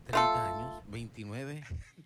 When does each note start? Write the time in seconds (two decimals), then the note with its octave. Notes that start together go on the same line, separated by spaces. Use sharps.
0.13 A3 F4 A4